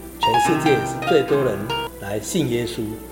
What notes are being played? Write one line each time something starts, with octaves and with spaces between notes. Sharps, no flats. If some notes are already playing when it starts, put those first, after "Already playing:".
A#5
G#5
C3 D#3
G5
D#5
F5
C3 D#3 G#3
A#4